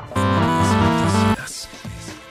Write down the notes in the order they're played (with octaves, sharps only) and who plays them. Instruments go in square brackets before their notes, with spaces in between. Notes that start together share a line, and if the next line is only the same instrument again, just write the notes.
[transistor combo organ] G2 C4
E3 A#3
B3
G2
A3
E3 A#3
G2
A3